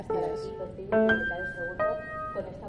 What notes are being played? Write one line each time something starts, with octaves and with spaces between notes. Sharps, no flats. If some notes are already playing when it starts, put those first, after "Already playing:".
A4
A3
G6
D#5